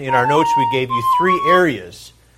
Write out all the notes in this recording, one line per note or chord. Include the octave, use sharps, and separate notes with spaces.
A#5
A5
B5
A#5
C6
C6
B5
C#6
C#6